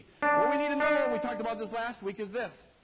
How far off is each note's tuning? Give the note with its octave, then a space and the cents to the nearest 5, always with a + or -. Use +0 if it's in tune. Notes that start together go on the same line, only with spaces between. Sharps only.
D4 +0
D4 +25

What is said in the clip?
And what we need to know, and we talked about this last week, is this.